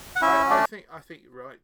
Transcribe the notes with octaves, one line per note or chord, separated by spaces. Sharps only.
F#5
C#4 E4 E5
A3 D4 D5